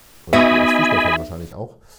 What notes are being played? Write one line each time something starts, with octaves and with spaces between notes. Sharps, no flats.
B3 D#4 F#4 D#5 E5 G#5 B5